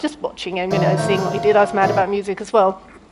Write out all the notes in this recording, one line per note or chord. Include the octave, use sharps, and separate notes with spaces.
D#3 F3 F#3 D4 E4
A2 A3 G5 A#5
C#3 F#4 A#4
A#2 E3 G#3 B3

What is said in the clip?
just watching him, you know, seeing what he did. I was mad about music as well.